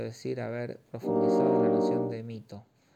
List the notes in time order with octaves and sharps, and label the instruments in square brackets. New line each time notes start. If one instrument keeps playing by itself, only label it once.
[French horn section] F#3 A#3 D4 D#4 G4